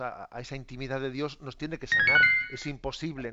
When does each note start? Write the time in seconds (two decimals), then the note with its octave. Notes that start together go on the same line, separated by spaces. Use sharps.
1.92 A#6
2.00 G#6
2.07 C#7
2.15 F#6
2.23 C7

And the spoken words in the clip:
a, esa intimidad de Dios nos tiene que sanar. Es imposible,